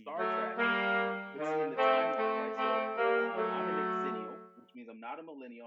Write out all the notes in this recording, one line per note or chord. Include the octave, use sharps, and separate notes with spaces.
F#3 A3
G3 A#3
D#3
A3 C4
A3 C4
A3 C4
G3 A#3
F#3 A3